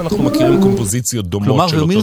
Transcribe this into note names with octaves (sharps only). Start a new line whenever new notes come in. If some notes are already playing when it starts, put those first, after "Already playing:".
G#3
D4
D#4
F4
G3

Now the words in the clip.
אנחנו מכירים קומפוזיציות דומות כלומר, של אותו ציור.